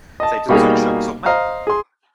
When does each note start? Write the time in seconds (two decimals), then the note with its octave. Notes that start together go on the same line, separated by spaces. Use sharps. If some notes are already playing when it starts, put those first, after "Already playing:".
0.20 D#5 A5
0.49 B2 G3 A#3 D#4 G#4
1.26 C5 D#5 F5 A#5
1.67 G#4 C6